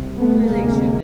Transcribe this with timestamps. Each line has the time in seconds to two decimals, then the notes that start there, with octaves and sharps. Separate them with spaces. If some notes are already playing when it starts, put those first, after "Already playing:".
Already playing: C2 C3
0.17 A3 B3
0.47 D2 C3 G#3 A#3